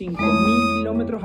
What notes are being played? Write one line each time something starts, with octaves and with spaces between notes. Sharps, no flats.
F2 G#3 A3 E4 C#5 D#6